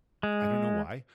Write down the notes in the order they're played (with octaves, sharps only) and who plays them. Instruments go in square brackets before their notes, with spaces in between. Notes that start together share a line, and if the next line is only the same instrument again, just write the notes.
[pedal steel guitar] G#3